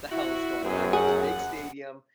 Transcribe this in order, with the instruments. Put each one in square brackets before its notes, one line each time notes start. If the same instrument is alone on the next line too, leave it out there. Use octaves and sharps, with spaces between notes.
[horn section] E4 F#4
[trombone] F#2 [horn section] B3 C4 G#4
[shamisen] G#4 [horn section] F#5